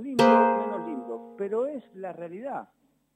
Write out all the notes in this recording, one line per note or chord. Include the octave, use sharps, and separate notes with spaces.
A#3 G#4 B4 C5